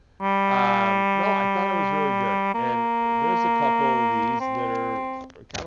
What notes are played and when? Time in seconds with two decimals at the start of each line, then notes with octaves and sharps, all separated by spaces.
0.21 G3
2.54 A#3
4.40 C4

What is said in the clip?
Um, no, I thought it was really good, and there's a couple of these that are kind of